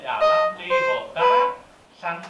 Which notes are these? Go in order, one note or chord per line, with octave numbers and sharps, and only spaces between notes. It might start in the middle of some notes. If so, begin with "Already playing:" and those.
D#5
C5
B4